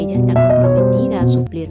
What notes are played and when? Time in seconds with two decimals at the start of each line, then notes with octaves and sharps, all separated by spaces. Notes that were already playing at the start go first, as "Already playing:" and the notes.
Already playing: G3
0.14 B2
0.35 B2 E5
0.49 D#5
0.57 B2
0.64 C#5
0.77 G3 C5
0.98 C4
1.20 B2